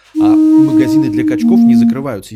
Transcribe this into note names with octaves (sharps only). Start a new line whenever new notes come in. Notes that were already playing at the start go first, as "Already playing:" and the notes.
D#4
A#3